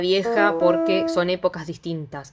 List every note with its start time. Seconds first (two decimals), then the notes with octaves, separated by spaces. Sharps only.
0.25 A#3
0.37 E4
0.49 E3
0.61 E4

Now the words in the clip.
vieja porque son épocas distintas.